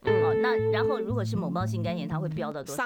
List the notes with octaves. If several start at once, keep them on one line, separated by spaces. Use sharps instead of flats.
A2 A4
A3 C4
A2
A3 C4
A2
F3 A3
A2
F3 A3
D#3
A3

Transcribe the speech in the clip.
嗯，哦，那然后如果是猛暴性肝炎，它会飙到多少？